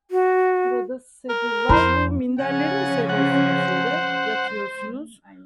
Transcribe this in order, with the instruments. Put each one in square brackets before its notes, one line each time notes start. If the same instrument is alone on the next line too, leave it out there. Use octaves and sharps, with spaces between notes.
[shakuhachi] F#4
[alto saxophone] A#4
[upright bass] F2 [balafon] E4 A#5 B5 [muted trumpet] C5
[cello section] C#3 F3 C#4 [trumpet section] F#5 G#5
[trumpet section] C5 [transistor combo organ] F#5